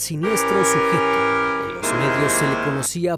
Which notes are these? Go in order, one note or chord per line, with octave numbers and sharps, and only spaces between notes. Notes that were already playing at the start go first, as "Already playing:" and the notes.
E3 C#4 G4 A#4
D#2 C3 D#3 G#3 A#3 E4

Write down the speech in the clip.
siniestro sujeto. En los medios se le conocía